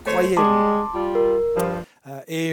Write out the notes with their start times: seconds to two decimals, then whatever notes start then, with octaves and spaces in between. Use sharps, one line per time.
0.06 A3 C5 C#5
0.37 G3 G#3 A5 C6 D6
0.94 G3 F4
1.15 A#4
1.55 G2 F3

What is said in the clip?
croyait, lui. Et